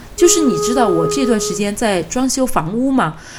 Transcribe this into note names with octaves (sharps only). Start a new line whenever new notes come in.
G#4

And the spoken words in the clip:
就是你知道，我这段时间在装修房屋嘛，